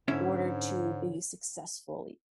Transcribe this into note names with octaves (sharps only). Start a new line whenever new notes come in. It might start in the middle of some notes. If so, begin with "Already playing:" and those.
G#2 D3 C#4 E4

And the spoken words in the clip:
order to be successful